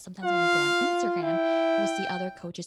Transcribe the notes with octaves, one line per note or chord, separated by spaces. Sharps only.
F4 F5
E4 G5